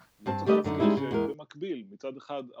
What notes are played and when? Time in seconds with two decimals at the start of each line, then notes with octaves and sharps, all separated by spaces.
0.26 G2 C4 A5
0.46 G3 A3 G4 B4 D#5
0.64 F#2 D3 D#4
0.80 G3 G#3 C4 C#4 D#4 E4
0.97 C#3
1.11 E2 G#3 A#4